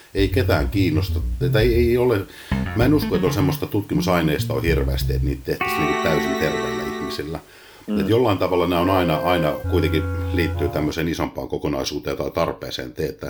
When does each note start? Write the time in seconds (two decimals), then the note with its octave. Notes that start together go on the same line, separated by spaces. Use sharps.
0.17 A1
0.31 F#2
0.58 B1
0.73 A2
0.94 F#2
1.08 E2
1.21 A#1
1.40 C3
1.60 G#1
1.73 D#2
2.51 C2
2.65 F2
2.81 G#1
3.02 A3
3.14 F#3
3.27 C#3
3.40 D3
3.92 F3
4.39 A#2
4.67 C2
5.01 C2
5.61 A3 F#4 G4 A#6 B6
8.43 C#6
8.81 C5
9.64 F2 C#4 B4
10.54 A#2 C#3